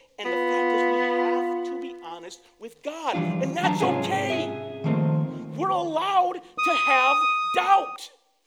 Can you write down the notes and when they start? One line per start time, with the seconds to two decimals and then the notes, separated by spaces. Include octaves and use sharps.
0.25 B3 F4
3.13 E3 F3 G3 D4 F4
3.63 E3 F#3 D4 A5 A#5
3.80 G#2 C3 C#4 F4 G#4
4.30 G#4 E5
4.84 D#3 F3 A3 A#3 C4
6.58 D#6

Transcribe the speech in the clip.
And the fact is, we have to be honest with God, and that's okay. We're allowed to have doubt.